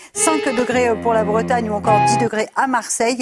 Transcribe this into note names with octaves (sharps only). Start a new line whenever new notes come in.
G#4 A4
F2
C3 E3 G#5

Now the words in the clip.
5 degrés euh, pour la Bretagne ou encore 10 degrés à Marseille.